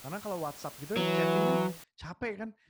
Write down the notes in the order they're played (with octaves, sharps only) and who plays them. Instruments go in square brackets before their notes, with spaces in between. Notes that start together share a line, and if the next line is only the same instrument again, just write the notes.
[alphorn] E3 [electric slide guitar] F#3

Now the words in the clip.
Karena kalau WhatsApp gitu chatting kan capek kan.